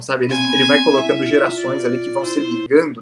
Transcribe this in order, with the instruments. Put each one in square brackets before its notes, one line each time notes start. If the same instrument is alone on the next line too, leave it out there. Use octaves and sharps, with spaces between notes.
[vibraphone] B3
[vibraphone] C4 [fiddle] G#5
[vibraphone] B3
C4
[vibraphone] E4 [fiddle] E5
[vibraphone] F4
[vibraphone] F4 [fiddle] D5
[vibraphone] E4 [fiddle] C5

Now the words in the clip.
sabe? Ele, ele vai colocando gerações ali que vão se ligando,